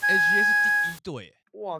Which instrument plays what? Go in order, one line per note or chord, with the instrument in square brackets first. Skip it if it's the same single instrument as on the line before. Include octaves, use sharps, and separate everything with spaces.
[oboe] G#5